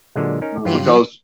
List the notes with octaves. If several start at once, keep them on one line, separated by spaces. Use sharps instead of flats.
A#2 D3 F#3 G#3
C#4 D#4 A#4
G2 F#3 F4 G4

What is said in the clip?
uh, mm-hmm. because